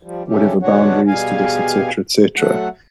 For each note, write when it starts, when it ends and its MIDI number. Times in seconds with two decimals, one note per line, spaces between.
0.03 0.23 53
0.03 0.23 55
0.28 0.53 38
0.28 0.53 49
0.28 0.53 57
0.28 0.53 61
0.28 0.53 67
0.63 1.00 47
0.63 1.00 50
0.63 1.00 56
0.63 1.00 62
0.63 1.00 73
0.63 1.00 78
1.07 1.90 47
1.07 1.90 55
1.07 1.90 68
1.07 1.90 77
1.07 1.90 80
2.37 2.68 54
2.37 2.68 57
2.37 2.68 78